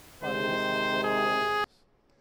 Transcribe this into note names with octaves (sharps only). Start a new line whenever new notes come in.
C3 D#3 G#3 C5
G#4